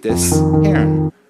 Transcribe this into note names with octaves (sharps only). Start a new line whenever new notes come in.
F2
D#3
D#3
D#3